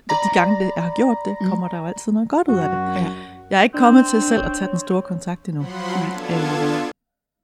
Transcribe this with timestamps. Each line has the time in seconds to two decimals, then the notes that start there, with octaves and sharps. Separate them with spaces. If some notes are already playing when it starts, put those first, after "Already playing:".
0.09 D5 A#5 B5 A#6
2.48 F#2 F#4
3.74 C4 D4
4.37 C#5
5.57 F3 F#3 F#5 B5 C6
6.11 B3 D4 F4 A4 A5 G#6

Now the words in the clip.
de gange, det, jeg har gjort det, Mm. kommer der jo altid noget godt ud af det. Ja. Jeg er ikke kommet til selv at tage den store kontakt endnu. Nej. Øhm,